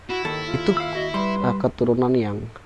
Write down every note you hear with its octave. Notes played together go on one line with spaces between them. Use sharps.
E4 F#4
D#2 D#3 A4
F4
F5 E6
F#4 D#5
G3 B4 B5 C6